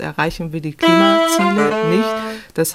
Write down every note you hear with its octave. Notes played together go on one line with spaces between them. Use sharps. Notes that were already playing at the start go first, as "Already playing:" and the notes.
E4
F4
D3
A3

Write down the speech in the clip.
erreichen wir die Klimaziele nicht. Das